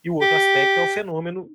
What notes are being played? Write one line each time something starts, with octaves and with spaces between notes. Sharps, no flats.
G4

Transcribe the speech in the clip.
E o outro aspecto é o fenômeno,